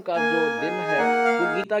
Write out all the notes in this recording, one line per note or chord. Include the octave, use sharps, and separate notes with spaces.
A#3 G#5
D#4 G#4
G#5
A#3 F#5
F5
D#4 G#4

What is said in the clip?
का जो दिन है क्योंकि गीता